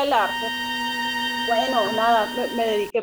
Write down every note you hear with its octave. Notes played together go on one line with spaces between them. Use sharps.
B3 A#5 G6 A#6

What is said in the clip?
del arte, bueno, nada, me, dediqué